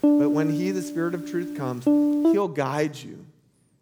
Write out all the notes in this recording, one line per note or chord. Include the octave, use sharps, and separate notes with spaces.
D4
D4
E4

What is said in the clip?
but when he, the Spirit of truth, comes, he'll guide you.